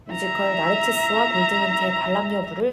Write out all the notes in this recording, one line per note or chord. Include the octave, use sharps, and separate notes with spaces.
E5 A#5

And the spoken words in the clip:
뮤지컬 나르치스와 골드문트의 관람 여부를